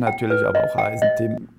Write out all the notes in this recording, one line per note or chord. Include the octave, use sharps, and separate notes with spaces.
G5
B4
D#5
G5
D#5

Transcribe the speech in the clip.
natürlich aber auch heißen, Tim